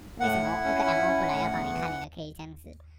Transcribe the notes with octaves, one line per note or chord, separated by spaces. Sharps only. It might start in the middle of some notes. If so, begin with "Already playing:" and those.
A2 F#5
E4
C#4
E4
C#4
A2
E2
E3